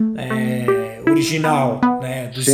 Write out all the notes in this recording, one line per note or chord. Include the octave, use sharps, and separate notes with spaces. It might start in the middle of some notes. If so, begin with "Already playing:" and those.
Already playing: A3
A3
G4
E4
B3
B3